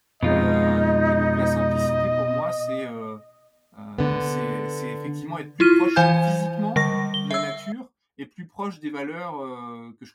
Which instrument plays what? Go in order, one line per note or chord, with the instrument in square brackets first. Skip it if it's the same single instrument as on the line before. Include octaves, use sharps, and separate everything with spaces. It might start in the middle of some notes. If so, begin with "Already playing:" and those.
[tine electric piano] F2 G#3 [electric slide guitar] B2 F4 [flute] D#4 [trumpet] D#5
[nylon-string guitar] D3 B3
[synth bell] E4 F4 F6 D#7
E3 C5 F5 G#5 G6
D3 G3 C#6 A#6
G7
E5 E6